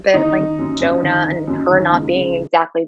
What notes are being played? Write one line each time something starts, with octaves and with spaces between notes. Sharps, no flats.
D#3 D#4
D#3
F#2
F#2
D#3
D#3
F#2
D#3
C#2
C#3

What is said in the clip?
bit like Shona and her not being exactly